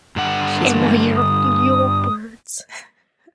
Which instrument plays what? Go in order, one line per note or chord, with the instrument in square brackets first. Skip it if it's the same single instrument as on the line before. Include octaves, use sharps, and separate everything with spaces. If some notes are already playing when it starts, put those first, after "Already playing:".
[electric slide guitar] G2 D3 F#5
[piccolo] D#6